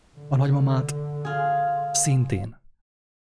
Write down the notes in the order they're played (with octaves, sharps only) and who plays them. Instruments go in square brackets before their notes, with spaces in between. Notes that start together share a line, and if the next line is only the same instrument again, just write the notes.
[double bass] D3
[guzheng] F4 G#4